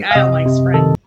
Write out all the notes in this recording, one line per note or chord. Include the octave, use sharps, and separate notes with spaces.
F5
C3 D#5
C3
D#3 A4